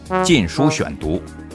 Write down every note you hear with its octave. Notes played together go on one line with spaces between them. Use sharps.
F#3
D#3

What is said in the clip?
《禁书选读》，